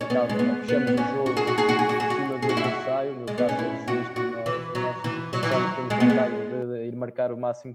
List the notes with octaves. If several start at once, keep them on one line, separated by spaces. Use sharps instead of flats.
C#4
B3
G#3
B3
B3
B3
C#4
F#4
G#4
F#4
G#4
F#4
G#4
F#4
G#4
F#4
G#4
F#4
E4
F#4
G#3
B3
C#4
E4
F#4
F#4
E3
F#3
E3
F#3
E3
F#3
G#3
B3
G#3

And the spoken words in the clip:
Acaba, fechamos o jogo por cima do adversário. O Newcastle desiste e nós, e nós tentamos, temos vontade de ir marcar o máximo